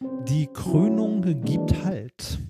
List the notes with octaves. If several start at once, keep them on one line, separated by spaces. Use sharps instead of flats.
C4 C#4 C5
F#3 C#4 E4 F4
D#3 E3 F#3 G#3 A#3 D4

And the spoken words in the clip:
Die Krönung gibt Halt.